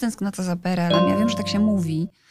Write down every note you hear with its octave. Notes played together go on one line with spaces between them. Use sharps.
G2 F3 F4 D5 C6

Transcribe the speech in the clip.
tęsknota za PRL-em. Ja wiem, że tak się mówi,